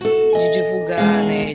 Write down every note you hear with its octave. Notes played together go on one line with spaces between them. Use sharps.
F#4 A4
D#5 G#5
E2 B2 G#3 C#4 G#4 F5